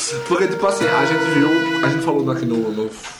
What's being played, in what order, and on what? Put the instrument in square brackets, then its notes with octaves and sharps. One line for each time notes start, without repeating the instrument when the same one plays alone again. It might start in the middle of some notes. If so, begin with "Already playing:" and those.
[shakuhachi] A#4
[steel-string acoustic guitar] C#3 E3 [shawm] B4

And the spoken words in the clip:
Porque, tipo assim, a gente viu, a gente falou aqui no, no,